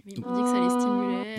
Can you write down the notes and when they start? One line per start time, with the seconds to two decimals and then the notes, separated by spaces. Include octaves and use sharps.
0.26 B3